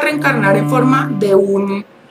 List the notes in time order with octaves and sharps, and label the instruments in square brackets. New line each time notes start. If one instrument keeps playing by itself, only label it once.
[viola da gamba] D3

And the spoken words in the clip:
reencarnar en forma de un,